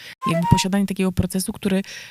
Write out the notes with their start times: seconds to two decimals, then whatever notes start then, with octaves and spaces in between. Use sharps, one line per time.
0.22 C6
0.33 E5
0.43 A#5